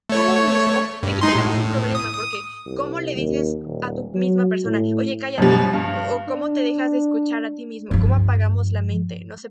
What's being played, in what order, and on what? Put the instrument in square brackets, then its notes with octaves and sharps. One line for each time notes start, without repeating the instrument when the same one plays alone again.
[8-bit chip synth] A3 C#5
G2
G#3 D#4 C6
A2
D#6
[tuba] C2
D#2
D#1
F#3
A2
[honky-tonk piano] F#2 B2 F3 G3
G2
[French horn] D4
[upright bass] G2 F3